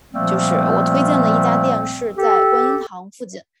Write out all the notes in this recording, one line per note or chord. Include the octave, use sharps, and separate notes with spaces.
A#2 F3 G3 A3 A#3 C4
G4 A4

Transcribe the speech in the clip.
就是我推荐的一家店是在观音堂附近，